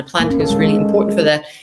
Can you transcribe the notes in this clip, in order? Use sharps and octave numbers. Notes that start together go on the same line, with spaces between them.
A#3
C#4
A4
G#3